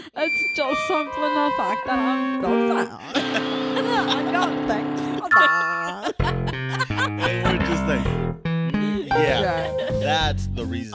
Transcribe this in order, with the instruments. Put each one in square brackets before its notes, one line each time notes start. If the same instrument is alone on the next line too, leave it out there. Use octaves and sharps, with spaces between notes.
[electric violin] D7
D#5 D6
C5 B5
C4 C#5
A#3 G4
[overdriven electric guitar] D3 C4
[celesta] C#6 E6 F6 A6
[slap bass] F1
C3
G#2
A#2
A1
C2
E1
E3
G#3
[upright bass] B2 [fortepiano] A#4 G5
[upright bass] G#1 D#2 [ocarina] C5
[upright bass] G#2 G#3
F#1 C#3
[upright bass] F2 [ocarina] C4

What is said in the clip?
it's just simply the fact that I'm busy. I got things for that. and we're just like, mm, yeah, that's the reason.